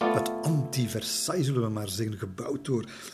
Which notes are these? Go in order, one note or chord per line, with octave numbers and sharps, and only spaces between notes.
A3 B3 F4 D5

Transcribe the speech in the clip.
Het anti-Versailles, zullen we maar zeggen, gebouwd door